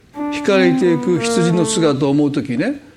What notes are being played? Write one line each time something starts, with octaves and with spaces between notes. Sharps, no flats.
D4
C4
B3
A#3
A3